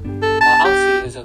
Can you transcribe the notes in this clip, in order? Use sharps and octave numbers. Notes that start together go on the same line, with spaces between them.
A4
A5
G4